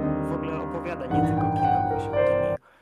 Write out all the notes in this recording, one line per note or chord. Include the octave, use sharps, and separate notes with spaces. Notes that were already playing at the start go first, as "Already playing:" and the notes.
Already playing: D#2 D3 G3 C4 D#4 D#5
A1 G2 D#3 F#5
G5
G5
F#5
A#4
D5
C5